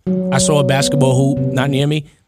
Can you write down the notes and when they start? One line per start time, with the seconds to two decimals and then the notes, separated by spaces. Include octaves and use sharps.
0.07 F#3
0.81 B3
1.37 C3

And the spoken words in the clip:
I saw a basketball hoop not near me.